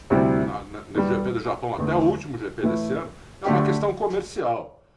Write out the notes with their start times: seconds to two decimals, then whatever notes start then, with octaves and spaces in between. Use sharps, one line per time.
0.10 D2 C3 G3 C4 E4
0.95 E2 E3 G3
1.78 E2 D3 A3
2.62 A2 E3 A3 E4
3.45 D3 A3 D4 G4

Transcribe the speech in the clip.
na, na, no GP do Japão até o último GP desse ano, é uma questão comercial.